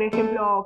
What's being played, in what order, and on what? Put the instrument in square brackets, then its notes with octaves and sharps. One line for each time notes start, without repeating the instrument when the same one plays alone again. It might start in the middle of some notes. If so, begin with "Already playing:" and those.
[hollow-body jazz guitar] A3